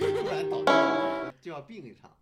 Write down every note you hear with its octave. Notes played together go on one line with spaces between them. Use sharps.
D#3 G4
C#4 E4